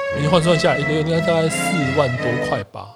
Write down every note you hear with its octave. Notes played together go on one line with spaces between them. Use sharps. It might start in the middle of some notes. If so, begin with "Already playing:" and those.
Already playing: C#5
F2 D3 F3 A3
D3 F3 G#3 E5
E2 C#3 F#3 A#3
G#2 E3 G3 E5
D3 F3 G#3 C4 E4 F5
F#2 C#3 E3 E5
D3 G3 B3 D#5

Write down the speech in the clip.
平均换算下来，一个月应该大概四万多块吧。